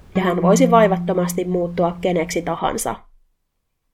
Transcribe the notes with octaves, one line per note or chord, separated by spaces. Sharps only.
F#3
F3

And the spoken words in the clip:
ja hän voisi vaivattomasti muuttua keneksi tahansa.